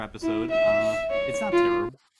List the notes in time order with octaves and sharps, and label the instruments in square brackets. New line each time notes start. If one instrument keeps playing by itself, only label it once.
[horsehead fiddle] E4
E5
C#5
F4